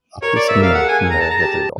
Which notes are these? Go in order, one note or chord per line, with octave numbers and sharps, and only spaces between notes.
A#4 C#5
D5
E5
A#4
A4 F5
F#5
G#4
G#5
A#5
A5
A#5
G4 A5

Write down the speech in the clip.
Att bli sedda, Mm, mm. eh, heter det idag.